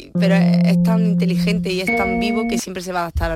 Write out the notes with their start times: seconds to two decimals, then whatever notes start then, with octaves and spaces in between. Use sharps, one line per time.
0.15 F3
1.87 A#3 C#7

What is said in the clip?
pero es tan inteligente y es tan vivo que siempre se va a adaptar a